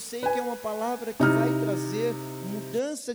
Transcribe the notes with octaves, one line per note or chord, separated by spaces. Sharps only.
B4 G#5
C3 D#4 E4 F6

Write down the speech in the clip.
sei que é uma palavra que vai trazer mudança